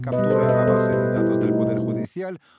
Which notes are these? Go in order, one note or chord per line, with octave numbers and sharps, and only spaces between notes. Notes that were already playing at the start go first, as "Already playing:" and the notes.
Already playing: B2
B4 D#5
G3
A4 C5
B2 E5
B4 D#5
G3 A4 C5
B2 G4 B4
G3 E4 G4
A3 D#4 F#4
B2